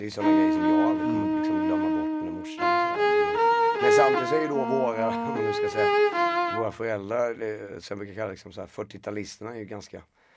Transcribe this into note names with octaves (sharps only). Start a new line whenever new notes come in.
D#4
D#4
D#4
F4
G#4
A#4
G#4
F4
A#3
A#3
G#4
G#4
F4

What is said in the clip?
det är sådana grejer som jag aldrig kommer liksom glömma bort när morsan och sådär. Liksom. Men, men samtidigt så är ju då våra, om man nu ska säga, våra föräldrar, eh, som vi brukar kalla liksom så här, 40-talisterna är ju ganska,